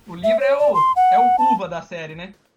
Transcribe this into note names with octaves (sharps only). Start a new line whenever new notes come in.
E5
C#5
D5
C6
F#5
A5